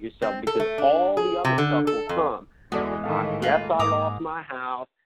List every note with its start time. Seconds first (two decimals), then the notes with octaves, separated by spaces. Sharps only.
0.22 C4
0.47 A4
0.60 A3
0.78 D4
1.17 G#4
1.45 C3
1.58 D3
1.87 A4
2.09 F2
2.72 E2 E3 G#3 B3 F#4 A4 D5
3.04 A2 D#3 E3 A4 F5
3.42 A#3 F4 B4
3.79 G#2 A#5 D6 D#6